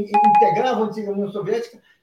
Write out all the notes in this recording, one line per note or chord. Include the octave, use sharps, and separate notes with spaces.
G#5
G#5
G#5